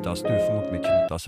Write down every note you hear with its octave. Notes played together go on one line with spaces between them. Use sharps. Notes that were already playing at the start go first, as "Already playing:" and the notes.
Already playing: G#2 F3
G#3 D#5
C#4
E5